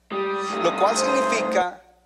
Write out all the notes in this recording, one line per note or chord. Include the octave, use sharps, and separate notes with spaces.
G3 D#6
G2 A3
C5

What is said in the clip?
Lo cual significa